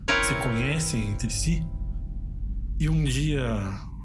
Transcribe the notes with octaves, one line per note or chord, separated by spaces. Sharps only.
C4 E4 A#4 B4 C#5